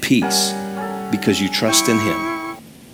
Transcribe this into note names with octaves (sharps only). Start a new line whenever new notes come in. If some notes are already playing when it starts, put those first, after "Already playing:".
G3 C#4 A#4 F#5 G#5
C#4 A4
E4 G5 C#6